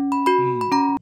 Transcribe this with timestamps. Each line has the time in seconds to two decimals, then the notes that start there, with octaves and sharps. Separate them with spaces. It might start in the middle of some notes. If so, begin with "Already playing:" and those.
Already playing: C#4
0.12 B5
0.26 F#4 B5
0.61 B5
0.72 C#4 A#5